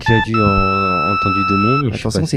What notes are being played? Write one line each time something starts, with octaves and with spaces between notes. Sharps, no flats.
A5
E6